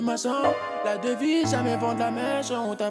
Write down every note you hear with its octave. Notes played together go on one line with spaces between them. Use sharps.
B4 D5 D#5 F5 C6
A2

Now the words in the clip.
machin. La devise, jamais vendre la mèche, on t'a